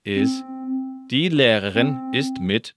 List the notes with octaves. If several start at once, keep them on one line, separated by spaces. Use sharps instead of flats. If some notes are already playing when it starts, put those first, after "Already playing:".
C4
C4